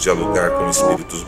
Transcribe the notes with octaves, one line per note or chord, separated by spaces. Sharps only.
G#2 E3 G#3 D#4
D#5
C#4 C#5
D#3 F#3 A3 C#4 C#5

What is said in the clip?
dialogar com espíritos